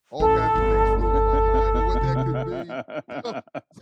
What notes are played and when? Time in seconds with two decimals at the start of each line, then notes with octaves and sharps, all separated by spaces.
0.20 A1 D2 A4
0.56 G1 E2
1.01 A4
2.01 C3 D#3